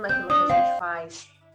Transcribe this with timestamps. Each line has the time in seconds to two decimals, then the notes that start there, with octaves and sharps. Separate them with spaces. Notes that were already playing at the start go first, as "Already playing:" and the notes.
0.09 C4 G6
0.30 D4 D#6
0.50 C4 F5